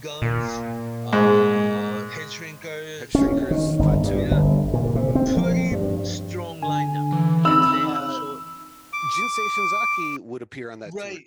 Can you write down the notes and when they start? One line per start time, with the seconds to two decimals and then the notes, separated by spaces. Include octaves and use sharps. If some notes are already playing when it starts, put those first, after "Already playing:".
0.22 A#2
1.13 G#2
3.15 C#4
3.51 D#3
3.79 G1
4.04 G2
4.31 G1
4.73 A#2
4.95 C3
5.15 C4
5.37 F3
5.71 G2
6.63 D3 G#5
7.12 E3
7.45 C4 D#4 B5 E6
8.93 D6